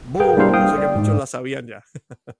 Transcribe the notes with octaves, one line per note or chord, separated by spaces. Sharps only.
G#4 A#4 B4 F5 G5
G3 A#3 D4 E4 C5 F5
F5 G5 D#6
D5
G#2